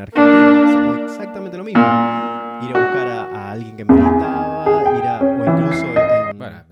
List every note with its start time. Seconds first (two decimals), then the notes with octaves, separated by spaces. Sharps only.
0.14 A#3 D4
1.75 A#2
2.75 F#4
3.89 E2
4.05 G#5
4.66 G#4
4.86 G5
5.21 C#4
5.47 E3
5.71 C7
5.96 D#5